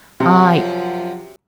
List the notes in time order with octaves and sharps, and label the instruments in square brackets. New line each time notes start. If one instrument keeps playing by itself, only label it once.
[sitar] F#2 [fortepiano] C3
[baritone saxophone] F3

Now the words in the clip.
はい。